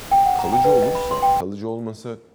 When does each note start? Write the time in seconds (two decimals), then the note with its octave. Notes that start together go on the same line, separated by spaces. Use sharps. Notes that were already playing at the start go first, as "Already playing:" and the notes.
0.11 G5
0.26 F#5
0.39 A#5
0.53 G5
0.64 B4
0.82 D#5
0.95 B5
1.11 C6
1.22 G5